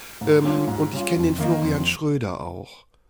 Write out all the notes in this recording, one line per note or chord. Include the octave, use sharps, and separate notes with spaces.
G#2
G3 C#4 F4
G#2
G3 C#4 F4
F2
D#3 A#3 D#4
F2